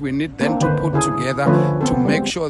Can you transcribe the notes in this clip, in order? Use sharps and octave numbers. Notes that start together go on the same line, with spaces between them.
A#3 C4 D4
D3 D#3 B4 C5
C#3 E4 G#4 A4
D3 F3 A3 C#4 F4 B4
B3 C4 A4
G3 G#3 C4